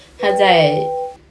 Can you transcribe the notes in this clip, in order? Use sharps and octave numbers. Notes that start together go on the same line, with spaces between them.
B4 G5